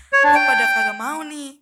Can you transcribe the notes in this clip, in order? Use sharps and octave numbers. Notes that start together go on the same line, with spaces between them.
C#5
D4
G5